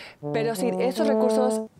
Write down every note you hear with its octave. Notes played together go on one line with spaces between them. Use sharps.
D3
F#3
A3